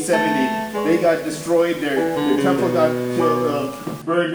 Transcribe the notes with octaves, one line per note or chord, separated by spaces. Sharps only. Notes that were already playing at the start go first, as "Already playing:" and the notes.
Already playing: G#4 B4 F#5
A3
G#3 B4 D5 G#5 C#6
E3 B4 D5 G#5
D3
C#3
B2
C#5 G#5 B5 D6